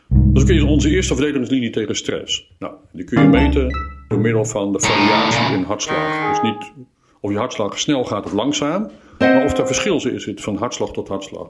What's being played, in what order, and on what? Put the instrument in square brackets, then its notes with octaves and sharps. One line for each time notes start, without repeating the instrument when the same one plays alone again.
[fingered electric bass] C2 G#2
[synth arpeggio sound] B2 D#3 G3 C#4 D5 F5
C#2 E3 D4 E7
E6 B6
A#2 D3
[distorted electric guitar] A2 D#4
A#2 C#3
[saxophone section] D3 D#3
[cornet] G#4
[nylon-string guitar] C4 C5 D#5 F#5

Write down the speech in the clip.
Kun je onze eerste verdedigingslinie tegen stress. Nou, die kun je meten door middel van de variatie in hartslag. Dus niet of je hartslag snel gaat of langzaam, maar of er verschil is van hartslag tot hartslag.